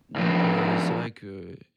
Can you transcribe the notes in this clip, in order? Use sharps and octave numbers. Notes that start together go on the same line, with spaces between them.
C2 F3